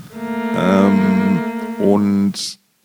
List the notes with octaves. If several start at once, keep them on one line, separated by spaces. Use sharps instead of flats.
A3 A#3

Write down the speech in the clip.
Ähm, und